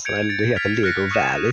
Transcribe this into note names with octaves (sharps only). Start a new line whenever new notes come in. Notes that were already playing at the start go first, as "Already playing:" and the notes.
G6 G#6 C#7 D7 F7
A6 D7
F6 B6 F7
F6 F#6 A6 A#6 C#7
C#6 D#6 F#6 A#6 D#7 E7